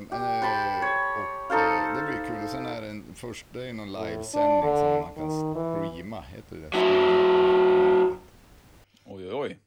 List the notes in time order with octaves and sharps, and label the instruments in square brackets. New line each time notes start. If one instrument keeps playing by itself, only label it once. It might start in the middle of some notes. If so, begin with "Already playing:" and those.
[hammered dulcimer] G4
C5 A5 B5
C#5
D#4 A4 C5 F5
[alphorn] A2
D4
D3
D#3
E3
[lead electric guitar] F#3 E4